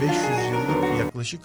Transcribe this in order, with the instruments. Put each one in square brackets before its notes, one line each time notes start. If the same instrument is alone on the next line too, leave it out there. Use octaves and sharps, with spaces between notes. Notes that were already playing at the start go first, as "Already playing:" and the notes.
Already playing: [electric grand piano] D#3 F#3 D4
[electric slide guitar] F4
G#4
F#4
A#4
[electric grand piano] D#2 D3 F#3 B3 [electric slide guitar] A#4
[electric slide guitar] F#4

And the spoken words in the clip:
500 yıllık yaklaşık